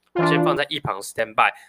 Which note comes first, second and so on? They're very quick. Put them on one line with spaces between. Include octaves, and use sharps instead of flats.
F4 E3 D4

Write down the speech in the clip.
我先放在一旁 stand by，